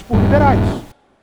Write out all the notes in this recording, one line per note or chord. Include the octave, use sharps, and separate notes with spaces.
D#1 G2